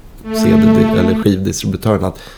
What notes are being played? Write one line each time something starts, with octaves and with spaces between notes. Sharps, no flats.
A3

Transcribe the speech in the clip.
CD, eller skivdistributören att